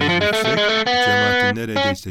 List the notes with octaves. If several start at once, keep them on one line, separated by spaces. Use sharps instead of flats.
D3
F3
G#3
A3
A3
G#3
A3
B3
C#4